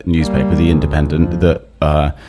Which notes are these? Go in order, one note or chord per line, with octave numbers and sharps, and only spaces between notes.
G3 A#3
D2
F2 F3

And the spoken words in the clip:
newspaper, The Independent, that uh,